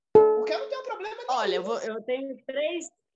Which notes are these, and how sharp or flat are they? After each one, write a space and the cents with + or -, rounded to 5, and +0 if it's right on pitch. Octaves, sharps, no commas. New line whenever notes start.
A4 -30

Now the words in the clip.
Porque eu não tenho problema nenhum. Olha, eu, vou, eu tenho três,